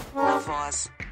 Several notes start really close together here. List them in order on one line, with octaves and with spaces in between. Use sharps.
C#4 A#4 D4 G4